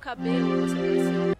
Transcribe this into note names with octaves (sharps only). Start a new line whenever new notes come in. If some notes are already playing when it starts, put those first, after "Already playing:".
F3 C4 G4 D5